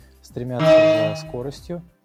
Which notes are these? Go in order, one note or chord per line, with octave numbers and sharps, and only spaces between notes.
D#3